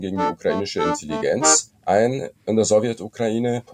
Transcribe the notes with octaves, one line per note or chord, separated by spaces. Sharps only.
D4 A4
A3
D4 A4
A3
D#4 G4 A#4